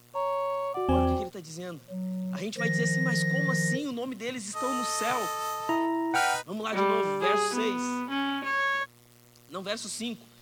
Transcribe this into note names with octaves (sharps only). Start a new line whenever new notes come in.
C#5 A#5
F#4 D5 F#5
E2 C4 F#4 C5 G5 G#5
F#3
D#3 F3 A#6
A4 D#5
E4 A#5
D#4 B4 F#5 G5 F6
G3
G#4
B3
C#4
C#5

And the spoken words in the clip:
Olha o que, que ele está dizendo. A gente vai dizer assim, mas como assim? O nome deles estão no céu. Vamos lá de novo, verso 6. Não, verso 5.